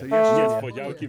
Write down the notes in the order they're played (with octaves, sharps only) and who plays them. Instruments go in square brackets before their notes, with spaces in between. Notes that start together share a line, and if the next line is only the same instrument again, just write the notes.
[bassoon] A3